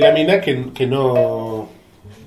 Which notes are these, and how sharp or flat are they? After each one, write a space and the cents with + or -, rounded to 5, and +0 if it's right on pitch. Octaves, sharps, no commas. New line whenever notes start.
D#5 +45
D#5 +45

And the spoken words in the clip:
la mina que, que no